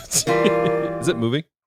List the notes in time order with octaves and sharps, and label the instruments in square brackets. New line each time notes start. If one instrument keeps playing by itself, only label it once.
[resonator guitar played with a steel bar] E3 G3 F4 [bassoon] A#3 [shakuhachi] D5